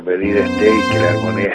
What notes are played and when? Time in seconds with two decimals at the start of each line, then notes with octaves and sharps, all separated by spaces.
0.22 F#2 C5
0.39 B3
0.56 B3
0.72 F#2
0.89 A2
1.06 A2
1.22 A3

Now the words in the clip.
medida esté y que la armonía